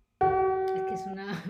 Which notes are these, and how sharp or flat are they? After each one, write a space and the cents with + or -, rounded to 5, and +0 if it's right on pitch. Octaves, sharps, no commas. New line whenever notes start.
F#4 +45